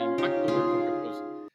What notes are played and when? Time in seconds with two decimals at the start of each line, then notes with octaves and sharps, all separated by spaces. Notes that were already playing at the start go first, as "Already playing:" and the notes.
Already playing: C#4 F4
0.18 D#4 G4
0.48 F4 G#4